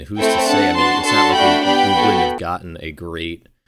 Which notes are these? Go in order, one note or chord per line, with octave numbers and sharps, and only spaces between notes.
A3 C4 E4 A4 E5 G5
D4 A4 F#5 A5
B3 D4 F#4 A5 C6
D4 F#4 A4 A5 C6
A3 D4 F#4 G5 B5
B3 D4 G4 G5 B5
B3 F#4 A4